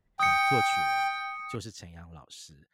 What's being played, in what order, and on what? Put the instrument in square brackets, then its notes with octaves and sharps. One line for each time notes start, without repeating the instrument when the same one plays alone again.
[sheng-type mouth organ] G5 [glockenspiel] D#6 C#7